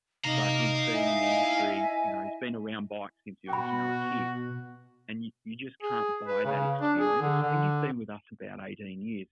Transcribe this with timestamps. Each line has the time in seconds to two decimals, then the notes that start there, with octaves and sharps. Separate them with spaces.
0.25 C3 D#4 F5 A#5
0.93 E4 D#5 E5 G#5
3.49 B2 F#4 G5 B5
5.82 G#4
6.27 B4
6.45 C#3
6.82 D4
6.99 G#4
7.22 D3
7.42 D3